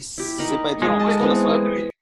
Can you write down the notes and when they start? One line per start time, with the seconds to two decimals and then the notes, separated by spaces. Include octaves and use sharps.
0.18 E4 G4
0.38 D#4 A#4 B5
0.82 G#3
0.99 D#5 A5
1.20 E3 B3 C4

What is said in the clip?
C'est pas étonnant Pour parce que la répondre, sandale.